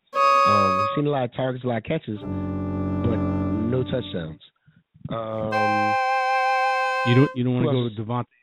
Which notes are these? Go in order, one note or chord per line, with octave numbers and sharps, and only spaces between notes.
C#5 D#6
F#1 D4
C5 G5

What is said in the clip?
Um, he's seen a lot of targets, a lot of catches, but no touchdowns. Um, You don't you don't want to go to Davante